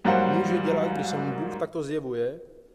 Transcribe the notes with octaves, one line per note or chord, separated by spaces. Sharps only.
G#2 F#3 G3 A#3 C5 F#5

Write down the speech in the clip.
může dělat, když se mu Bůh takto zjevuje,